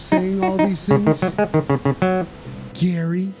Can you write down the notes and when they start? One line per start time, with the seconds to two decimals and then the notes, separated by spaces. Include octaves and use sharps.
0.12 D#4
0.43 F#4
0.59 D#4
0.91 C#3
1.07 D#3
1.22 F#3
1.38 G#3
1.54 D#3
1.70 C#3
1.85 C#3
2.02 F#3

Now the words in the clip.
saying all these things? Gary,